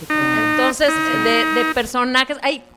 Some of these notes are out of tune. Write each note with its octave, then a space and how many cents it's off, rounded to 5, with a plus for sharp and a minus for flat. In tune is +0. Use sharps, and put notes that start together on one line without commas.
D#4 -30
D#4 +30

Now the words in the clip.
Entonces, de, de, personajes, hay